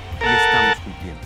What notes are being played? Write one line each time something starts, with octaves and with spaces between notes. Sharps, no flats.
A4 A#4 F#5 A5